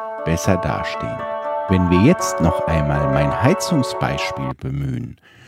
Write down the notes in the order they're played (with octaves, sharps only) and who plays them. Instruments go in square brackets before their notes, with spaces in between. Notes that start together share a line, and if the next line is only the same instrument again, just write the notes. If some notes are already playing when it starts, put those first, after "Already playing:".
Already playing: [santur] A3
D4
A3
A3 F#5
A3 E5
A3 D5
D4
A3
A3
F#3
D4
A3
F#3 G4
E5
F#3
F#5
A3
E5
F#3
F#3
F#3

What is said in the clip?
besser dastehen. Wenn wir jetzt noch einmal mein Heizungsbeispiel bemühen